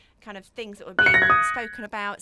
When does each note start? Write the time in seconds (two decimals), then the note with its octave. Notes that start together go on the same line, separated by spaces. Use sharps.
0.99 F#6
1.06 C#7
1.14 A#6
1.22 G#6
1.30 D#6